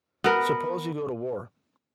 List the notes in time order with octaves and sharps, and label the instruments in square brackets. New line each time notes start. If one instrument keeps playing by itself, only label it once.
[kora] B3 A#4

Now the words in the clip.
Suppose you go to war.